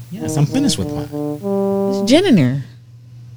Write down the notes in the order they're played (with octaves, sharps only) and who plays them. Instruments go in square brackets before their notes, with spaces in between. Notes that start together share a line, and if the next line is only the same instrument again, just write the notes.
[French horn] D#3
D#3
D3
D3
G3